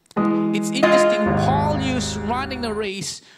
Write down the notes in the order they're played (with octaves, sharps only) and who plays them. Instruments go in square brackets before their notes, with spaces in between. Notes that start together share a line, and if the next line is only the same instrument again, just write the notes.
[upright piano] E3 G#3 D#6
[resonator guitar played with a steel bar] G#3 F4 D#5
[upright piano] G#1 D#2